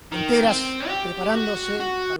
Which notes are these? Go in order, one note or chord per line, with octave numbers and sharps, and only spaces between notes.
D#3
C4
G4
F#4
F#4